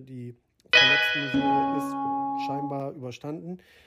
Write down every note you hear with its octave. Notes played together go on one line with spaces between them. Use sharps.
B4 D#5 G#5
C#4